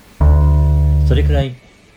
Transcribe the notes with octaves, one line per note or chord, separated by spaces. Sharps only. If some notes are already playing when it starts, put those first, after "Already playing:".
D2